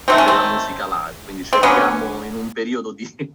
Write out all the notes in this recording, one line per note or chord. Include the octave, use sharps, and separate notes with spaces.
D#3 F#3 A3 C4
C#4
C4
C4
D3 F#3 A#3 B3 C#4